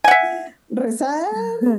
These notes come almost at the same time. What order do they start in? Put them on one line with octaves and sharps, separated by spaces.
G#5 F#5 E5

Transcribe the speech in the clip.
Rezar